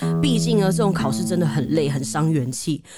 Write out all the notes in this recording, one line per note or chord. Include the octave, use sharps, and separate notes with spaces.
E2
A2